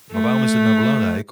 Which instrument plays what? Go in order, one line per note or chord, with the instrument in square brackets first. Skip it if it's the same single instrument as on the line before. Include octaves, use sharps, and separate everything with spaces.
[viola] A3